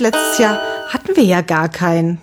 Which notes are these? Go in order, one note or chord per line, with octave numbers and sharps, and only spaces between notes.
D#4 E4 G4 A4 F#6